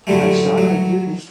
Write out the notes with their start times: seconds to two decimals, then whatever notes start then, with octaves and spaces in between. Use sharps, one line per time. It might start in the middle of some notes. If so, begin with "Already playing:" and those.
0.07 A2 D3 F#3 G3 A3
0.58 F#3